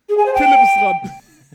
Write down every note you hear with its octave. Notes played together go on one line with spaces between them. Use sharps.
G#4
G#5
C5
G5